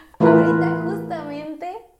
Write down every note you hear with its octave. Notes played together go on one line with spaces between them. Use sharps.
E3 A3 F4 A#4 B4